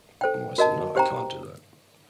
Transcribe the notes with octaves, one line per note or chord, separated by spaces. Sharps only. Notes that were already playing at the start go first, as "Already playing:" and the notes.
A4 C5 G5
F#4 A#4 D#5 A5
G4 C5 G5 A#5